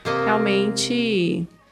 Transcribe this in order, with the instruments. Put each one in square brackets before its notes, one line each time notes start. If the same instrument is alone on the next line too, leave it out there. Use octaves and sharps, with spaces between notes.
[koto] C3 A#3 D#5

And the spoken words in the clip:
realmente